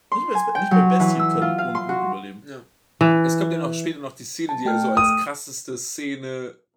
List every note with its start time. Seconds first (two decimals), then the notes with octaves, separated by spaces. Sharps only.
0.12 C6
0.35 G#5
0.55 G5
0.71 F#3
1.00 E3
1.19 E6
1.42 F4
1.58 F5
1.75 C6
1.89 F#4
3.01 E3
4.49 A5
4.65 A3 G5 F6
4.97 D#6